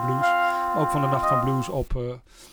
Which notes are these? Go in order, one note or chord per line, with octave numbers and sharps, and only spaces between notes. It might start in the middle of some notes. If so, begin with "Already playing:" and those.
Already playing: C4 F4
F5
D#5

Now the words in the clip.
blues. Maar ook van de nacht van blues op, eh,